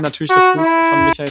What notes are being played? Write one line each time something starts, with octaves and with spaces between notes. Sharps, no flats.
F#4
E4